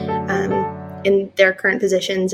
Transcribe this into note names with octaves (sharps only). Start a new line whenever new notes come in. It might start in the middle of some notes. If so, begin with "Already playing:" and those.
Already playing: F#2 D3 A3
A4
G4
A4